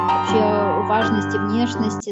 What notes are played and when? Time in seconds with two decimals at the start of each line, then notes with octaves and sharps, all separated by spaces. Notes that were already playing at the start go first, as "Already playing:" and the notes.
Already playing: G2 F#3 A5 C6 D#6
0.08 G5 A#5
0.27 G2 F#3
0.94 F#6
1.01 G2 D3 G3 D#6 G6
1.75 D3 G3